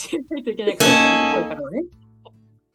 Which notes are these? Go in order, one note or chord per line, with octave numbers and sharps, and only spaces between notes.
A#3 C#4 D#4 A4